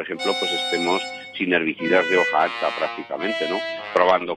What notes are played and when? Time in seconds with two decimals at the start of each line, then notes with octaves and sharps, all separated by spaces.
0.16 C4 F#5
1.80 B4
2.36 A#2
3.18 E4
3.79 G#2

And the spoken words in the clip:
ejemplo, pues estemos sin herbicidas de hoja ancha prácticamente, ¿no? Probando